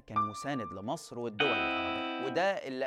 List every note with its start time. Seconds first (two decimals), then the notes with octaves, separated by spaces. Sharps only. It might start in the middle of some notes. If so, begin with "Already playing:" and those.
0.16 D6
1.40 C4 E4 D#5 F#5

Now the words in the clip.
كان مساند لمصر والدول العربية. وده اللي